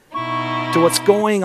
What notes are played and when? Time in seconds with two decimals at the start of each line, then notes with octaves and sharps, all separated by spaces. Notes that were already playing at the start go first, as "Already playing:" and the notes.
0.14 B2 D#4 E4 C#6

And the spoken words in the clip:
to what's going